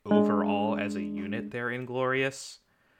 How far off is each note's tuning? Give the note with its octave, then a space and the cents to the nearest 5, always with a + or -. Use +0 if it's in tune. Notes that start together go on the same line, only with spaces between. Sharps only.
G#3 +0 D4 -10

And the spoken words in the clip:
overall as a unit they're inglorious.